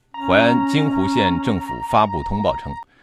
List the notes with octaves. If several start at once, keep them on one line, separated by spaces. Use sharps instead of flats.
C#4 A#5